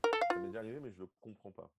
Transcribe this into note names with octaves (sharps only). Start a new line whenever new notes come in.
A#4
A4
F5
F4